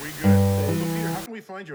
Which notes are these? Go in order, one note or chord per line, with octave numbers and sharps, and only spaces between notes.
G2
E3